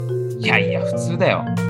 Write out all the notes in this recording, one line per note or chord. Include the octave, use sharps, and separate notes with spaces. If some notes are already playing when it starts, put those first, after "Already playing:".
Already playing: B2
F#4
A2 F3 A4
B4
C#5
D5
B2
A2 F3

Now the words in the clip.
やいや普通だよ。